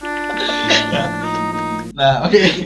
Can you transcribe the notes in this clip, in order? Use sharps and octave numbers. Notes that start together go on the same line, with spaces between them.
D4 F4
A#3
D4
A2
F3 D4
D#4 F4
A#3 D#4